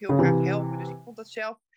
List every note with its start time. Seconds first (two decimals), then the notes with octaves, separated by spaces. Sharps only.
0.09 C#3
0.19 C3 E3